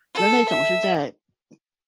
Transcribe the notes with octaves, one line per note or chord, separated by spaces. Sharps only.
A4
E5